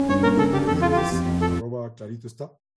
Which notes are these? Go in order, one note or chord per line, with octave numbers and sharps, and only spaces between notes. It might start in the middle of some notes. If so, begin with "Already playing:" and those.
Already playing: C#4
G2 C#5
A#3 A#4
C#3 A4
D4 G4
F2 A4
E4 F4
F4
E3 G4
F2
F2
F4 A4